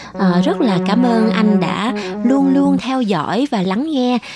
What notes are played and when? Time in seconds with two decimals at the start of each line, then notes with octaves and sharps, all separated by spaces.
0.14 F#3
1.89 G#3
2.03 F#3
2.14 G#3
2.40 F#3
2.65 F#3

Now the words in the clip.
À, rất là cảm ơn anh đã luôn luôn theo dõi và lắng nghe